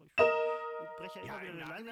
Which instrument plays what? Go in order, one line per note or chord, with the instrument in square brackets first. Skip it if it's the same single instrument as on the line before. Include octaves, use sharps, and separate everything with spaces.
[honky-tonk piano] A#4 D#5 E7